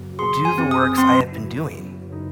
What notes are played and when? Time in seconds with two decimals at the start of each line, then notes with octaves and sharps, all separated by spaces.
0.19 G#4 C6
0.45 G#5
0.58 C4
0.71 D#6
0.98 C4 C6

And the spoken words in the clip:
do the works I have been doing,